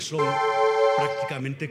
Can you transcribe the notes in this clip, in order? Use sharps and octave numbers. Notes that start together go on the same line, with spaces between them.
A4 C#5 G5 C6